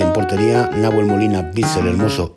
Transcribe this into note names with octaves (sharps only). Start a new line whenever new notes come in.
D#4
F#4
G#4
F#4
G#4
G#4
F#4
D#3
A#2
C#3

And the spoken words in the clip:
en portería, Nahuel Molina, Bitzel Hermoso